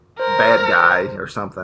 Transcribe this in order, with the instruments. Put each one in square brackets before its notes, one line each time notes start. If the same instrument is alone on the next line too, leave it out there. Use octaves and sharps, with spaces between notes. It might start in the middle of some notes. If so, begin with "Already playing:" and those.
[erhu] A#4 [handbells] C5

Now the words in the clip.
bad guy or something.